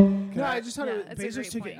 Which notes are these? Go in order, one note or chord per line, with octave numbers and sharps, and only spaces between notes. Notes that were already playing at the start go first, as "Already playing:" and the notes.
Already playing: G3